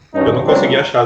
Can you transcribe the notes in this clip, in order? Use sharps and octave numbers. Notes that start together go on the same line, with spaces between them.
G2 D#3 F#3 C#4 D#4
C#2 B2 F#3 C4 D4